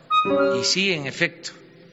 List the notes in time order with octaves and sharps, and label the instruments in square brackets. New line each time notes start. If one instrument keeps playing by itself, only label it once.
[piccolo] D#6
[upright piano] G3 C#4
[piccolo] F6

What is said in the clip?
y sí, en efecto,